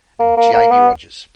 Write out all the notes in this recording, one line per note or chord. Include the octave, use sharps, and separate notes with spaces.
A#3
A#3
A#3
B3